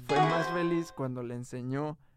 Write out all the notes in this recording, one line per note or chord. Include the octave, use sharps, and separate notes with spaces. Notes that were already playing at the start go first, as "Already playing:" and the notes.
G#4
F#4
E4
C5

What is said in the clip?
fue más feliz cuando le enseñó